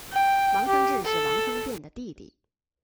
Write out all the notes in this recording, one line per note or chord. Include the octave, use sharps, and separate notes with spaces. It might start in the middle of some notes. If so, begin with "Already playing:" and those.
G5
G4
A4